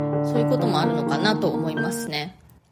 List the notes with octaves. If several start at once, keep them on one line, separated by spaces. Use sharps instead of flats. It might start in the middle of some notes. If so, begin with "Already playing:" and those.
Already playing: A2 D3
D3
D3
F3
A#3
D#3
A#3
A#3
A#3 G6